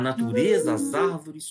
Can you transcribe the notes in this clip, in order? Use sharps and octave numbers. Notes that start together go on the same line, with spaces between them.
A#3
B4
A#4
D#4
C#4
G4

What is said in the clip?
natureza, as árvores,